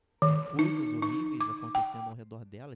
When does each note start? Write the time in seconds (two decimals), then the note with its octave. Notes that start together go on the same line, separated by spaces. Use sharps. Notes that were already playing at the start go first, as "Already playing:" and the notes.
0.22 D#3
0.59 D#4
1.03 D#4
1.41 D6
1.75 G5